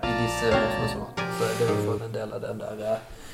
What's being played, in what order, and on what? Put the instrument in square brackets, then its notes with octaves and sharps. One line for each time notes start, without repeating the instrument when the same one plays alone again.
[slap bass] A#1 [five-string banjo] F4 [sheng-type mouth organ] D5 A5 A#5
[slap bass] G#1 C#2 [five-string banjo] A#3 C4 C#5 [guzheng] F#4 F5
[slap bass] F3 [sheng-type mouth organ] G4 [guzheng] A#4 D5 G#5
[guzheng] G#2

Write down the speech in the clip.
i disse morsomme sonatene. Så det er i hvert fall en del av den der